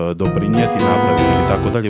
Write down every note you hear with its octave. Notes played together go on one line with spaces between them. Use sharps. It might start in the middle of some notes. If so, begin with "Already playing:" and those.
A1 D#3 F3 D#5
A#3 B3 G#4
G#2 A#3 B3 F4
B1 F2 C3 E4